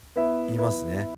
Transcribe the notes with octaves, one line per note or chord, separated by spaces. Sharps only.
B3 E4 B4 E5
B3 E4 B4 E5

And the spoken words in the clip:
言いますね。